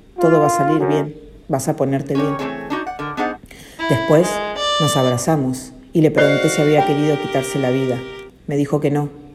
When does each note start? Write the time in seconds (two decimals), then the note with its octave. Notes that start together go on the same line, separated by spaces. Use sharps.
0.19 F4
0.77 F#2
2.15 C#4 G4 A#4 C#5
2.39 E3 F#3 A3 C4 G#4 C#5
2.70 D4 D#4 F#4
2.87 F#5
2.99 D3 A#4
3.17 B3 D4 D#4 G#4 C5 F#5
3.79 E4
4.21 G#3
4.57 D5
6.18 F#4 C5 D5 D#5 F5 C7
6.78 G4 A#4 G5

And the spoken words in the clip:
Todo va a salir bien, vas a ponerte bien. Después nos abrazamos y le pregunté si había querido quitarse la vida. Me dijo que no,